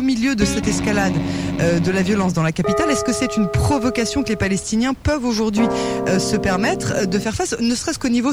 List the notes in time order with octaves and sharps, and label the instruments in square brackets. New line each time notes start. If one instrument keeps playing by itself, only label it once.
[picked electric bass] C2 C3 G3 [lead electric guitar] C#4
[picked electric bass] G1 C#4 [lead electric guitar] F#2 F3
[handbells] G#4 E5
[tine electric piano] C3 G3 A#3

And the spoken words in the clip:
milieu de cette escalade de la violence dans la capitale, est-ce que c'est une provocation que les Palestiniens peuvent aujourd'hui se permettre de faire face, ne serait-ce qu'au niveau